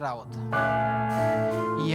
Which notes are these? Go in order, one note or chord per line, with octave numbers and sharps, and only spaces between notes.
A#2 A3
C#2 E5 G#5 D6 F#6
E5
F4 C6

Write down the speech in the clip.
работа. И